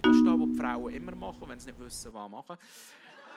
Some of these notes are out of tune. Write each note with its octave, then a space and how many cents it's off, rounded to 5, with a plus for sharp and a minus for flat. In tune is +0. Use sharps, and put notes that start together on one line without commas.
B3 -25 D#4 +0 F#4 +0